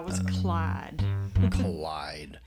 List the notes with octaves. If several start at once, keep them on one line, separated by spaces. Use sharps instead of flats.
F#2
G2
F#2
F#2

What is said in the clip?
was Clyde. Clyde.